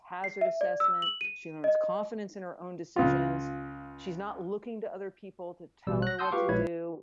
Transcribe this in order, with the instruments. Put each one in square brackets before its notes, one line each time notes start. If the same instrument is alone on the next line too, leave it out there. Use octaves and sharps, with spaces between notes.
[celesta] C7
E5
D5
E6
F#7
D#7
D#5
[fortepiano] C#2 F4
[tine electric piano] A1 B2 G3 E6
F#6 A#6
F#5 A5 C6 D#6 E6 G6
F4 G4 B4 F5 C#6 D6
A#1 G#3 E4 B4 C#5 G#6